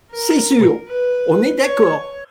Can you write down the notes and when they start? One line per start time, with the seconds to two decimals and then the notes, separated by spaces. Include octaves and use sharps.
0.11 A#4
0.87 B4
1.63 C#5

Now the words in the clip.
C'est sûr, on est d'accord.